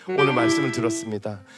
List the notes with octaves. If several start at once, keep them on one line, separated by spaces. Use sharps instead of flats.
F#3
G4
D4
E4